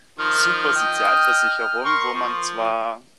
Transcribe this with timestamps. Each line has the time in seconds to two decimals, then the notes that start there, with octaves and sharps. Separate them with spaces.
0.19 D#3 F3 F6
0.76 D#5 G5 D#6
1.85 A#4 C6 C#6
2.14 F3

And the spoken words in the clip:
super Sozialversicherung, wo man zwar,